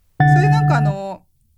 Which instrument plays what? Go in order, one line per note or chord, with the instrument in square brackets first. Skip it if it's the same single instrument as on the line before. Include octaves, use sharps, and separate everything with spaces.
[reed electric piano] C2 D3 F#5 A6